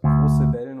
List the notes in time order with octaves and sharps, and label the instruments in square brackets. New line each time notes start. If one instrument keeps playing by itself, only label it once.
[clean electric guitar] D2